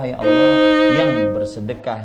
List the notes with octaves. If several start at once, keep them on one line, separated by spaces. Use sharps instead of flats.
D#4 C5